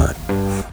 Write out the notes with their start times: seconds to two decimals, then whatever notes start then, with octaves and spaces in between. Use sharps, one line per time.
0.18 E2
0.29 G2